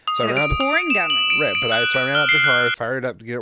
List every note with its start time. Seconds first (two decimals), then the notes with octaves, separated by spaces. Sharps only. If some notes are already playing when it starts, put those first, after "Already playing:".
0.08 D#6
0.37 D7
0.61 D#6
0.90 E7
1.10 F#7
1.30 D7
1.55 D7
1.72 F#6
1.94 D7
2.15 F6
2.29 C7
2.44 F#6